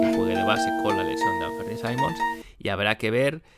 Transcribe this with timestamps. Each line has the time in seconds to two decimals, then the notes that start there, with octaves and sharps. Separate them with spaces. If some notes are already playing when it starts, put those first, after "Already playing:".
Already playing: A#3 E4 A#4 E5
0.13 A5
0.35 G5
0.56 G5
0.89 A5
1.21 A#5
1.86 A5
1.98 A#5
2.09 A5
2.20 A#5